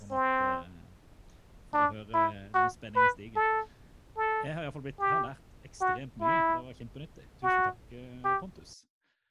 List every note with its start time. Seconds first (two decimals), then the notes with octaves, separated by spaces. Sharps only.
0.11 C4
1.74 D4
2.14 E4
2.54 F#4
2.96 B4
3.36 A4
4.17 A4
5.00 G4
5.81 F#4
6.20 E4
7.43 F#4
8.25 G4